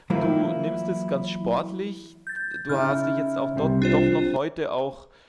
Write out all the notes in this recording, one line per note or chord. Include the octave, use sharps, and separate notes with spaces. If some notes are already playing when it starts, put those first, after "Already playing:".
E3 F#3 A#3 E4 F4 C5
G6 A6
C#3 D#4 E4 F6
C2 C3 G3
D4 F4 C5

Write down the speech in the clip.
Du nimmst es ganz sportlich. Du hast dich jetzt auch dort doch noch heute auch